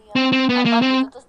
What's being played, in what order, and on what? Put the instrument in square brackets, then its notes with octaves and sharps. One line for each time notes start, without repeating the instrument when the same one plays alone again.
[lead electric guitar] C4
C4
B3
A#3
C4